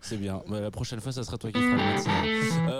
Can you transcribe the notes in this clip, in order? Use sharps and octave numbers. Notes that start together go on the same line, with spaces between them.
B3
D#3 G3 A3 G4
D3 E3 G3 A#4 A5 A#5
A3
E3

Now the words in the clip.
C'est bien. Ouais, la prochaine fois, ça sera toi qui feras les matinales.